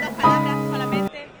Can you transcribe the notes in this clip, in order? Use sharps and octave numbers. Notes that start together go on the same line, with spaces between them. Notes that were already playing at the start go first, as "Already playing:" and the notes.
Already playing: B6
C#3 G#3 D#4 B5 D#6
G3